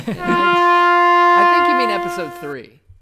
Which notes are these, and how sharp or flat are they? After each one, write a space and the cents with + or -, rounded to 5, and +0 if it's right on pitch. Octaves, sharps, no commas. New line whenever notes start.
F4 +5